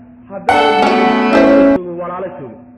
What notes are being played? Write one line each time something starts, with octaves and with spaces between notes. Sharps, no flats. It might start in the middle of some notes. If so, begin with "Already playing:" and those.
D4 A4 F#5
A3 B3 C#4 F#4
C#4 E4 C5 E5